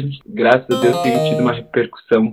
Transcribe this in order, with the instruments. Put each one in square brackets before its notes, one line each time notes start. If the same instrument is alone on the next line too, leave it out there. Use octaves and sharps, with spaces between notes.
[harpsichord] C4
C#3
F3
A#3
D#3